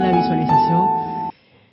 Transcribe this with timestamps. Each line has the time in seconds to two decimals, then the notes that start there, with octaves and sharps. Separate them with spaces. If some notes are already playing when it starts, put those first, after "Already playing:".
Already playing: E2 B2 A3 F#5 G#5
0.13 G#5
0.49 A5